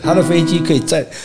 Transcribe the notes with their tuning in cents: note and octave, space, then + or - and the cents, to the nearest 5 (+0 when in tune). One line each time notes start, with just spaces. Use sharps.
E3 -40 B3 +30 E5 +0